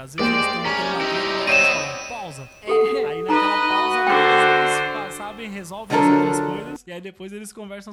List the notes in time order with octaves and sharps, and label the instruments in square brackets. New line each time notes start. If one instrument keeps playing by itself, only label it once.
[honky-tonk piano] G#3 A#3 [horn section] G4 C5 [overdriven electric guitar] D5
[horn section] C3 G3 G4 [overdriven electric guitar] C#4 [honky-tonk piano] A#5
[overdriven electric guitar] D#4 E4
[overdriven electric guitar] B3 C4 [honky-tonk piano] C#5 D#5 [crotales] D#7 E7
[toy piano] G4 A4 F#5
[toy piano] D#4 A#5 [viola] B4 D#5
[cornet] F#4
[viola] D3 C5 [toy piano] G5
[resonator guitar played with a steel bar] D3 F3 F#3 D4 A4 A#4